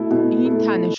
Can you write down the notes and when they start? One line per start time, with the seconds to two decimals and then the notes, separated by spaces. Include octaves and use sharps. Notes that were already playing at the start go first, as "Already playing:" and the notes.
Already playing: B2 A3 E4 A4
0.11 B2
0.45 A3 E4 A4